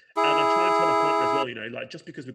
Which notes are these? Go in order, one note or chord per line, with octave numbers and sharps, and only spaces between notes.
E4 G#4